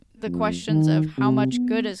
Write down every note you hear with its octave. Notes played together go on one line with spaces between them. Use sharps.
F2
D#3
C3
B3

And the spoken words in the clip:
the questions of how much good is